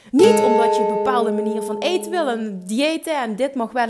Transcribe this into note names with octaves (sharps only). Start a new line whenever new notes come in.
G#3 A4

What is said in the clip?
Niet omdat je een bepaalde manier van eten wil en diëten en dit mag wel